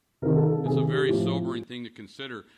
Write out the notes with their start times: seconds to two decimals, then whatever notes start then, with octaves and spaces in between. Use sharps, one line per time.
0.22 C3 A#4
0.26 D#3
0.36 A4
0.51 A4
0.65 C3 D#3 G#4
0.87 G4
1.08 A2 F3